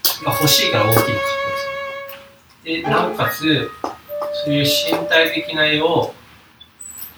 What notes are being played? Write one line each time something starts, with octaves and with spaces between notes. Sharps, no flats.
C#5 C#6
A3 G#4 G5
D#6 G#6 A#6
D5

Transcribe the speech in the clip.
が欲しいから大きいの描くんですよ。でなおかつそういう身体的な絵を